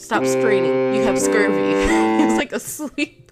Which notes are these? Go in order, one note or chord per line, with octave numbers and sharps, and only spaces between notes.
A2
C3
G2
A2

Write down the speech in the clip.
Stop straining. You have scurvy. He was like asleep.